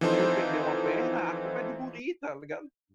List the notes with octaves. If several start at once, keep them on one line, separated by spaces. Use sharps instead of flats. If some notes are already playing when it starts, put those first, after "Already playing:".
E3 F3 C4 D#4 A4 C5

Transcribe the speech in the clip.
tu perdeu uma perna, a culpa é do guri, tá ligado?